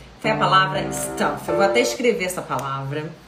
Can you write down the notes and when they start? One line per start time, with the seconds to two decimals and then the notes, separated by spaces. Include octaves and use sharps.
0.24 D3
0.74 C2
1.48 F4 A4 D5